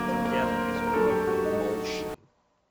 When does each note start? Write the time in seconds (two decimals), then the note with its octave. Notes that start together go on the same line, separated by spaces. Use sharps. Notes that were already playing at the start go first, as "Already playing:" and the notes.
Already playing: D2 D3 F#3 A#3
0.08 C4
0.25 A#4
0.43 C5
0.76 A#4
0.87 A#4
0.94 G2 F#3 A3 A4
1.10 G4
1.27 F#4
1.45 D#4
1.98 D#3 A3